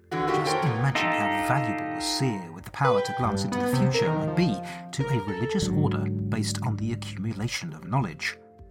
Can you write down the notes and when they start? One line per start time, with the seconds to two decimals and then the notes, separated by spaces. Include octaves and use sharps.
0.11 D3 E3 F#4
0.27 A#2 D#3 F#4 G4
0.45 F#4 A4 A#4 C5 C#5 G5
0.63 A#3 B3
0.95 D#4 F4 G4 A4
2.85 B4
2.98 G5
3.25 G2
3.52 B3
3.73 C3
3.94 A#4
4.07 D#3
4.27 F3
5.00 A#4
5.28 A4
5.62 G#2 D3 F#3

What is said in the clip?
Just imagine how valuable a seer with the power to glance into the future might be to a religious order based on the accumulation of knowledge.